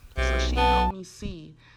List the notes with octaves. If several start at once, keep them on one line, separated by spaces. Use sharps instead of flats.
B1 C3
B3 A5